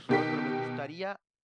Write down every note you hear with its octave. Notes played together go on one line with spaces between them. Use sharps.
B2 D#3 G4 A#4 G5 B6